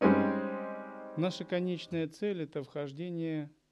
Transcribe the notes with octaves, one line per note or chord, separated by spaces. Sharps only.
G3 G#3 C4 C#4 D#4